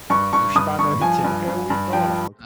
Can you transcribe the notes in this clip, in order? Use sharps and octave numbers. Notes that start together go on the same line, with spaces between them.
G2 C#6
G2 C#6
G2 D#6
G2 C#6
F3 G#5
G2
G2
G2
F3 G5